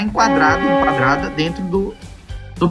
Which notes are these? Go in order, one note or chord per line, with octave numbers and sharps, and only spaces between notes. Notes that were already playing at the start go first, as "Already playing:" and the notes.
C#4 G4